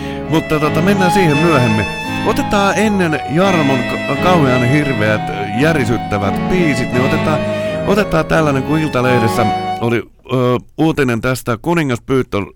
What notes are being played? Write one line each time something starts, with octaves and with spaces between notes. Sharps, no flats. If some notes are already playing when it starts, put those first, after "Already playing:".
Already playing: D#2 C#3 G#3 C#4
E5
G#2 D#3 G#3 C#4
G#5
E2 D#3 A3 A5
G#2 E3 C4 D#4
G#5
F#2 D#3 F#3
F#5
A2 G#3 C4 D#4 E5
F#2 D#3 G#3 C#4
E5
C3 E3 C4 D#4 E5
F#5
F#2 E3 G#3 C4 D#4
F#5
E2 C#3 F#3 A3 C#4
E5
G#2 D#3 F#3 A3 E5
D#5
E2 C3 D#3
C#5
F#2 D#3 G#3 C#4
A5
G#2 D#3 F#3 G#5
F#5